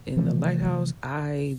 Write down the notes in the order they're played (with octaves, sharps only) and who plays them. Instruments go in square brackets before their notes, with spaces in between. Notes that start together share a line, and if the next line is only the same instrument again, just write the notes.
[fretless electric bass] C3 E3 F3 A3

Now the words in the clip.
in the lighthouse i